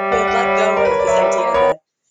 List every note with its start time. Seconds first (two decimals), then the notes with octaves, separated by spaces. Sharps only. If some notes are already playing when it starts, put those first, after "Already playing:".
Already playing: G3 C#5 E5
0.12 D5 F#5
0.27 D5 F#5
0.44 C#5 E5
0.77 A#4
0.85 B4
0.91 C#5
0.99 D5
1.07 F#3 C#5 E5
1.22 G3
1.39 A#3
1.54 B3 A#4 C#5